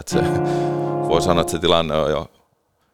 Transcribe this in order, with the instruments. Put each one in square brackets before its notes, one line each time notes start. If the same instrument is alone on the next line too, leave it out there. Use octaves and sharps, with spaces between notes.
[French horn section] G#2 C#4 F4 [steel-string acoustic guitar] D3 F3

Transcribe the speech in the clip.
Että se, voi sanoa, että se tilanne on jo